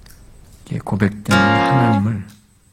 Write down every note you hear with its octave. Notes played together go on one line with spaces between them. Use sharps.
F3 A#3 C#4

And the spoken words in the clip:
고백된 이 하나님을